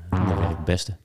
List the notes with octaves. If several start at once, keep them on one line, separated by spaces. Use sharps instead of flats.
F#2
G2